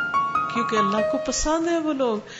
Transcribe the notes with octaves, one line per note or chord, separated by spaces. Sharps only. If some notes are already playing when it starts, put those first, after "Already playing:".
Already playing: F6
C#6
D#6
C#6
C#6
D#5